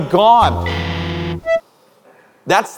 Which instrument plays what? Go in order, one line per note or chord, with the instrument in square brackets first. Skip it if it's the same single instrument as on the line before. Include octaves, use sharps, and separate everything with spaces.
[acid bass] F2
[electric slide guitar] E3 F4 B4
[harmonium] E5